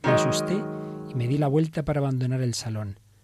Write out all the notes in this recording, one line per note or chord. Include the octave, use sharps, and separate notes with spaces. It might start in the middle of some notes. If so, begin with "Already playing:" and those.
D#3 F#3 G#3 D#5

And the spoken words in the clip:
Me asusté y me di la vuelta para abandonar el salón.